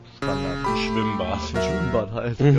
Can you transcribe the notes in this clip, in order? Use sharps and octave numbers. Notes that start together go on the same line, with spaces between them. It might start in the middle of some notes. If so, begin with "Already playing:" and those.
E1 C#3
A3 G4 B5
D#2
F#3 A#4 E5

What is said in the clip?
Standard. ein Schwimmbad. Ein Schwimmbad halt, Mhm.